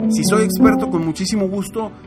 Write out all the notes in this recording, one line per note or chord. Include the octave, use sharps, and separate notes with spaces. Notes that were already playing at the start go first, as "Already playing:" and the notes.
Already playing: A3
F#3
C4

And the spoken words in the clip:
Si soy experto, con muchísimo gusto